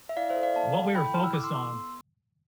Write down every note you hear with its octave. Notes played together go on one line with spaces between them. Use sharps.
E5
E4 D5 F5
C5 E5
A4
D5 F5
B3 F5 A5
A4
E4 G5 B5
E4 F6
E6
A4 D6
C6 E6
B3
B3